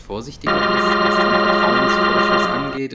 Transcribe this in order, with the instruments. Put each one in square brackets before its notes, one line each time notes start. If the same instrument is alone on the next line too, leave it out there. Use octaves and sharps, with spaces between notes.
[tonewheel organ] F#3 G#3 F4 G4 D#5 F6